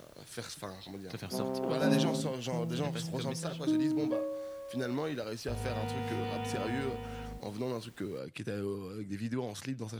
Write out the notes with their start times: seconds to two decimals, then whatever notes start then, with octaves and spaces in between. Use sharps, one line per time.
1.32 C3 G3
1.81 D#3 A3 C#4
2.52 E3
3.67 D#4
4.12 C#5
5.48 G#1 A#3 B3 A#4